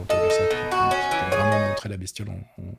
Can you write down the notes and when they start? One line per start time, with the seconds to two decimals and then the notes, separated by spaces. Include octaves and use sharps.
0.10 A4 D#5
0.30 D#4
0.50 B2
0.71 F#4
0.91 C#4
1.11 E3
1.32 G#4 C#5
1.52 D#4